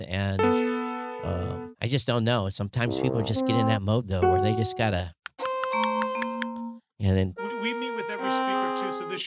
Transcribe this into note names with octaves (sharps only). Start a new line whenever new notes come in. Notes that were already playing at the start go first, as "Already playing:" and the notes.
B3 A4
C2
C4
F#4
C5
A3 A#5 C#6
A#3
A#4
C4
G#4